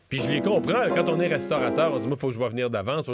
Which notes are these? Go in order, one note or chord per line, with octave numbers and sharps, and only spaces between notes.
A#2 G3 B3 E4
G3 C4 F4 G#4 C#5
G#3 C4 E4 G4 A#4